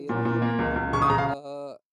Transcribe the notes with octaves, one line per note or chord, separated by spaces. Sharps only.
A#2
A#2
A#3
C#2
C#2
C#3 C#6
D#6
C#3 A#5
F5